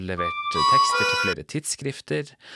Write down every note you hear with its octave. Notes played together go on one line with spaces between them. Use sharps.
D6
B5 C#6
B4 F6